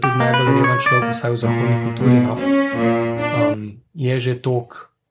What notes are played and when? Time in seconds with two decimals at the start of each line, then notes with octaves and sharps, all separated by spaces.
0.04 G4
0.20 A#3
0.34 B4
0.47 C#3
0.64 C#5
0.86 D5
1.02 A#3
1.43 A#2
2.02 B2
2.40 C#4
2.79 A#2
3.19 D4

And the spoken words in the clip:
tudi najbolj reven človek, vsaj v zahodni kulturi, no, um, je že tok,